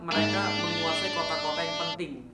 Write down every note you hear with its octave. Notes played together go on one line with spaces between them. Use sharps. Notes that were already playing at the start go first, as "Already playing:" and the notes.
G#2 A#3 D4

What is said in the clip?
mereka menguasai kota-kota yang penting